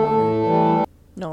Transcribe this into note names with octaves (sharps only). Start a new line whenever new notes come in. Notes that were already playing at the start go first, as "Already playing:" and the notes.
Already playing: A3 A4
A2
E3 G3